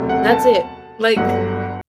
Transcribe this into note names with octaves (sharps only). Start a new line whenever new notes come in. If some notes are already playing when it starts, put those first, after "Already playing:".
Already playing: E1 D2 C3 F#3
F#5
A5
G1 G2 F#3 F#5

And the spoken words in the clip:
That's it. Like